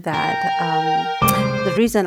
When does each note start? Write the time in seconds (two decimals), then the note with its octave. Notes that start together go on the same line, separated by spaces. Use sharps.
0.14 A#4 G5
1.22 C3 G3 G#3 C5 D6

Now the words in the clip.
that um, the reason